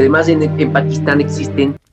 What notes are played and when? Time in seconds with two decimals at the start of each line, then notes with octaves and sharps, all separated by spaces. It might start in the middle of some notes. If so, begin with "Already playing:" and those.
Already playing: G2 D#3 G3
0.09 F4
1.08 A4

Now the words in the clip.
además en, Pakistán existen